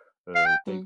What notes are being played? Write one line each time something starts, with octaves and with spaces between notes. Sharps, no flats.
F5
G5